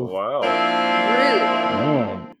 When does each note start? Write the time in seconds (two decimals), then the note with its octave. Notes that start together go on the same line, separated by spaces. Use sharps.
0.42 F3 A#3 C4 D4 E4